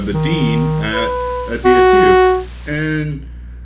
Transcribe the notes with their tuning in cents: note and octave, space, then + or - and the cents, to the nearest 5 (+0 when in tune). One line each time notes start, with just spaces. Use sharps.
D#3 +5
B4 +10
F#4 +5